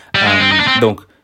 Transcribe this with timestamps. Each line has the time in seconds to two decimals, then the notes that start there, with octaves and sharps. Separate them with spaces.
0.15 G3
0.27 G#3
0.39 C4
0.52 D#4
0.60 D4
0.68 C4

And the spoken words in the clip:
Euh, donc,